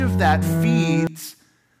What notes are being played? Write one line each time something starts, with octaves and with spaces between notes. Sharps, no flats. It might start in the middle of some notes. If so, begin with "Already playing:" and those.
Already playing: F#2
E3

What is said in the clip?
of that feeds